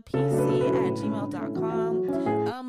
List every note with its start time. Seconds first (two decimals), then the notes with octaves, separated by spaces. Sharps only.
0.14 C#3 A4
0.31 F#3 A3 D4
0.38 B4
0.49 B2 A4
0.61 B4
0.66 F#3 C#4 E4
0.72 B4
0.85 A2
1.03 G#3 C#4
1.20 D3
1.38 A3 C#4 E4
1.56 E3 F#4
1.70 A3 E4 F#4
1.91 F#3
2.08 C#4 E4
2.26 A2 G#4